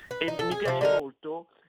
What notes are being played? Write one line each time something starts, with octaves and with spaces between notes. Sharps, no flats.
B4
D#4
A4
G#4
C3 F3
D3 D#4 A#4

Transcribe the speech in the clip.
e mi piace molto